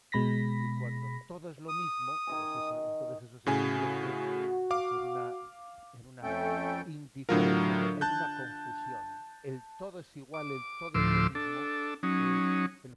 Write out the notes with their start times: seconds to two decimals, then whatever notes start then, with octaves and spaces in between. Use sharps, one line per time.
0.12 B2 G#3 B5 A#6 B6
1.68 D#6
2.27 D#3 D#5 G#5
3.46 A2 C#3 F#4 G#5
4.71 F5 D6
6.23 F2 A3 C#4 A4 G5
7.29 A2 D3 F#3 F4 A#4
8.01 A5 F#6 G6
10.34 D6
10.94 D2 A2 F3 C6 D6 E6
11.35 D4 A4
12.03 F#3 C#4 D#4